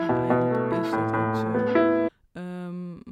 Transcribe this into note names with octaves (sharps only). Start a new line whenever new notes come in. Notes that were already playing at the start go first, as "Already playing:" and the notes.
Already playing: E4
B2
B2
A3
E4
A2
A2
A3
B3
E4